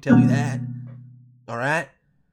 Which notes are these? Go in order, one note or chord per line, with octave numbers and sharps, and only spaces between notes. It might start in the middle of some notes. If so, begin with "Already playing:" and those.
B2 D#3 G3 A#3 B3 C#4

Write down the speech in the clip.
tell you that. Alright?